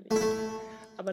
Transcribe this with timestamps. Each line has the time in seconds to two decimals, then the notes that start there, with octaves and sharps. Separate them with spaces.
0.11 A3
0.16 E4
0.21 A3